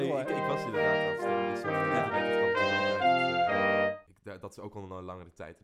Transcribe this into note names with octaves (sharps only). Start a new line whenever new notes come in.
D#3 G3 D#4 C5
D#3 G3 A#3 D#4 A#4
A#2 G3 A#3 F4
G2 D#3 C4 D#4 G4
A#2 G3 D#4 A#4
G2 G3 D#4 C5
C3 F3 C4 F5
G2 G3 A#3 D#4 D#5